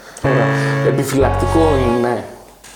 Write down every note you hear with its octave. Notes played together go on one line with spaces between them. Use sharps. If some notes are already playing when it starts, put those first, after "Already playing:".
A2 C#3
F#1 C#4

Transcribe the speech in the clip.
Ωραία. Επιφυλακτικό είναι